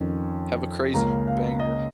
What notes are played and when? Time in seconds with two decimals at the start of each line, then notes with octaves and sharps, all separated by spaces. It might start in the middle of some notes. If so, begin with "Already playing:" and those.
Already playing: F2 D#3 C#4
0.94 C#2 C#3 A#3 C#4 A#5
1.27 F5
1.60 D#5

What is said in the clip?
Have a crazy banger